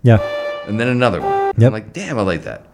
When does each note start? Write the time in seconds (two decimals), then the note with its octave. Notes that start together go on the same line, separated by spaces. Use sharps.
0.18 D5
1.22 G4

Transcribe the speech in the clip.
Yeah. And then another one. I'm like, damn, I like that.